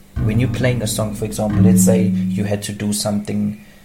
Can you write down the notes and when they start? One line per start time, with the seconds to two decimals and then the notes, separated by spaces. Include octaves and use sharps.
0.16 G1 A#2
1.50 G#2 F#3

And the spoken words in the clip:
when you're playing a song for example let's say you had to do something